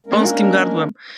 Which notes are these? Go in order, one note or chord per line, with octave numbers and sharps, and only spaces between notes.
G#3 A#3 C#4 D4 A#4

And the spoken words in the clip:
wąskim mhm. gardłem